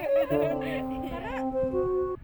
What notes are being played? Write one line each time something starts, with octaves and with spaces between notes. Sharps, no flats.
C#5
D3
C4
C4
C5
F#4